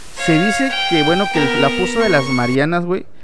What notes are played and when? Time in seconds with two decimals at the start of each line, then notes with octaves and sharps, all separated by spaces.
0.17 C#5 F5
0.69 G5
1.33 B3 A#4
1.99 C#6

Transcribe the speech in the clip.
Se dice que, bueno, que la fosa de las Marianas, güey,